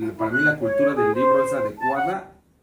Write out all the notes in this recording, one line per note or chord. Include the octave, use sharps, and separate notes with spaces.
E4
F#6
C#5
G#4
C5
A5
F#5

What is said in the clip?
para mí la cultura del libro es adecuada